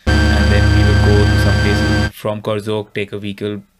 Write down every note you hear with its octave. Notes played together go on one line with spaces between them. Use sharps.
D2 G#2 G6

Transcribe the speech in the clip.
and then we would go to some places from Korzok take a vehicle